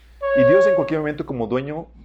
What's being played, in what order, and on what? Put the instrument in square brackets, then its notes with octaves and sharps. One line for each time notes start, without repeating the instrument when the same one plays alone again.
[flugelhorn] C#5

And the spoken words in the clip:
y Dios en cualquier momento como dueño